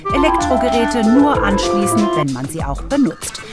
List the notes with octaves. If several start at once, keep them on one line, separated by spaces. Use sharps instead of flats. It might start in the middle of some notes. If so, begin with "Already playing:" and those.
G4
F4 A5
E4 G5
D4 F5
C4 E5
C4
D4
C4
D4 A4
B4
A4
E4 C5
D4
E4
F4 G4
G4
E4
F4